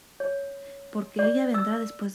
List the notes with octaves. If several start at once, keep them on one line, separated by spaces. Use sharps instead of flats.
C#5
D5
E6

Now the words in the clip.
porque ella vendrá después